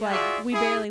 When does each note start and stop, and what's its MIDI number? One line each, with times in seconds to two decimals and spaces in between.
0.12 0.39 65
0.12 0.39 66
0.12 0.39 68
0.12 0.39 74
0.12 0.39 76
0.53 0.80 64
0.53 0.80 68